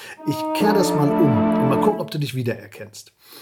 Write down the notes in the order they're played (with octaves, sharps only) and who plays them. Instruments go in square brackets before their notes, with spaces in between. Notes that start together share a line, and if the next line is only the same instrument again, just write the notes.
[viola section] D#4
[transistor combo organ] F3 D4 A4
[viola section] A3 E4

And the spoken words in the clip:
Ich kehre das mal um und mal gucken, ob du dich wiedererkennst.